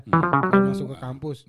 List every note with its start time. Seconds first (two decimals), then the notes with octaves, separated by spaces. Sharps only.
0.13 E3
0.23 F3
0.33 C#3
0.43 F#3
0.53 G3